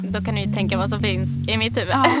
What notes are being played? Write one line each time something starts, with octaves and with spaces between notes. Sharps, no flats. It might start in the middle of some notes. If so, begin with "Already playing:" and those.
Already playing: F#3
F2
C#3
C#3 G#3
F#2 G#3
A#3
C#3 B3
F#2 A#3
C#3
F#2
G#2
G#2
G#2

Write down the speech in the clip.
Då kan du ju tänka vad som finns i mitt huvud. Ja,